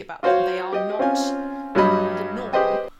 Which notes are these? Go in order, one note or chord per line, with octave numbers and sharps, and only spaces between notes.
F4 F#4 C5 C#5 F5
G4 D#5
C4 C#4 F4 G#5
G2 F#3 G3 D#5 B5
G4 G#4 B4 C5 D#5 G5